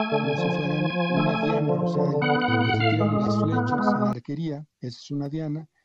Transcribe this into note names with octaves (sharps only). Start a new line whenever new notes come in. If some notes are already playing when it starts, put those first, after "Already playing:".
Already playing: A3 G#5
D3
F3
F3
F3
A3
D3
F3
D3
B3 F#5
F#5
A2
F#5
A2
F5
G#3
A2
B3
G#3